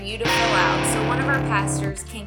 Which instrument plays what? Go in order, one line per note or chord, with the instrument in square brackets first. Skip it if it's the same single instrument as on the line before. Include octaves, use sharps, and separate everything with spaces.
[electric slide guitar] C#3 D#4 F4 C5 A#5